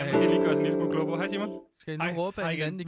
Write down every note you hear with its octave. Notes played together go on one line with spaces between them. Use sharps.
F#3 D4 E4 G4 A4 C5